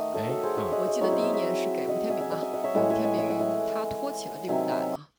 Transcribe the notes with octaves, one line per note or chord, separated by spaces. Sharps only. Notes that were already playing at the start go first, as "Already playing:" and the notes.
Already playing: D#3 A3 D#5 F#5
A4 C#5
F#4 A4
G#4 C5
C#5 E5
D#5 F#5
D#5 F#5
F#3 C4 E4 C#5 E5
C5 D#5
C#5 E5
E5 G#5
D#5 F#5
E5 G#5
E5 G#5
D#5 F#5
E5 G#5
D#5 F#5
C#5 E5
A2 E3 G#3 D#5 F#5
E5 G#5
D#5 F#5
E5 G#5
D#5 F#5
E5 G#5
C3 D#3 F#3 E5 G#5
C#5 E5